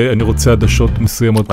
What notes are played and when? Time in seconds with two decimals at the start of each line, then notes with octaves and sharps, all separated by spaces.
0.20 D2
0.63 B1
0.87 G2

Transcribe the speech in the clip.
אה, אני רוצה עדשות מסוימות.